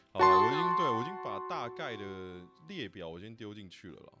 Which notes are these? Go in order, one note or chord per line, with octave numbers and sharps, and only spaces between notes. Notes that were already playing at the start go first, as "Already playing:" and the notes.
F#4 A5 C6